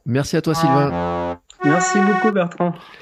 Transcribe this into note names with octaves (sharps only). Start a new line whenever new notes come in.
E3
F2
F#4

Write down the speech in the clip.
Merci à toi Sylvain. Merci beaucoup Bertrand.